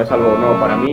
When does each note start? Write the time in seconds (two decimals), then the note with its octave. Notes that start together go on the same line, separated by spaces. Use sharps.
0.09 F#2 A3
0.41 C#3 F3 A#3
0.68 B3